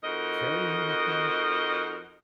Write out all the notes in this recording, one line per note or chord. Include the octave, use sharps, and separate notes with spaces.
F2 D#4 F#4 A#4 D#5